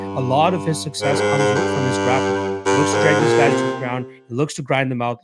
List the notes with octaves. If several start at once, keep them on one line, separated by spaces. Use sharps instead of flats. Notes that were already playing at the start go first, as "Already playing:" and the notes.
Already playing: G2
G#2
G2
G#2
G#2
G2
G2
G#2
A#2
C3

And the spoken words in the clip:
a lot of his success comes from his grappling. He looks to drag these guys to the ground. He looks to grind them out.